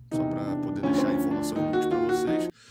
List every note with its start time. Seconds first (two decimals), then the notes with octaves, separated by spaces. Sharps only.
0.11 E2 C3 D#3 D#4
0.47 D4
0.83 D2 D3 F3 C#4
0.98 C4
1.08 C#4
1.31 D4
1.55 D#2 D#3 D#4
1.73 F#4
1.91 F4
2.09 F#4
2.27 F3 D#4